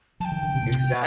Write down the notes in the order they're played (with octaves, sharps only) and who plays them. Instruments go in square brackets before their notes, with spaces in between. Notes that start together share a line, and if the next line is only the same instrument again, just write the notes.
[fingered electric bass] F3 [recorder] A5
[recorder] G5
[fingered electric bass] D#3
D3
C3
A#2
C3